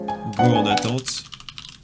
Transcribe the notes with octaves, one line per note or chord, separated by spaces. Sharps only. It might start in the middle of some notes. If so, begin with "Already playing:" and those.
Already playing: F3 G#3 C#4
G#5
F3 B3 D4 F#5
G#5
F#5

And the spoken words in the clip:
Go en attente.